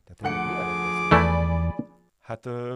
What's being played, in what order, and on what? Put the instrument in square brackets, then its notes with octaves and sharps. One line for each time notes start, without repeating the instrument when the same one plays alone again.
[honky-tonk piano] D2 F#5 C#7 [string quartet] F3 G#4 D6
[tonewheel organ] E2 [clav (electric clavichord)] E3 A3 E4 [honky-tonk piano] D5 G#5 B5